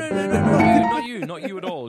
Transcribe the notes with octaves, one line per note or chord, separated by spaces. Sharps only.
G3
G#1 D#2
D#2 G#2 E3
A1 E3 F4 F#5 A5 C#7
A#5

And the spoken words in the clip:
no, no, no, no, not you, not you, not you at all.